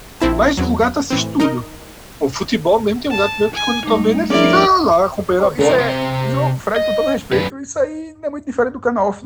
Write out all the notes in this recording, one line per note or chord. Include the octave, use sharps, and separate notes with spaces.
A#1 C4 E4 A5
E2 F#3
A2 E3 C4
D#4 A#4 D#5
A5
G#5
G3 A3 D#4 D6
F3 C#4 D4 E4 G#4 A#4 D5
C3 A#4
C3 C5
D#5
F#2 B4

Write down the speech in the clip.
Mas o gato assiste tudo. O futebol mesmo tem um gato meu que quando eu tô vendo ele fica lá acompanhando a bola. É, João, Fred, com todo respeito, isso aí não é muito diferente do canal off,